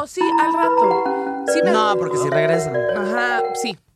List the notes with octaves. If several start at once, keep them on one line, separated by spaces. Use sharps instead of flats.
E4 B5
A#5
E4 B5
B4 B5
A#5
G4
F#5
C#4 F#5
C#4
B4 D5
F#4
F#4
F#4
C#5 E5
A#4 F#5
F#4 D5
C#5
F#4
C#5 F#5
G5
A#4
F#5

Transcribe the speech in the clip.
O sí, al rato. Sí me- No, porque si regresan. Ajá, sí.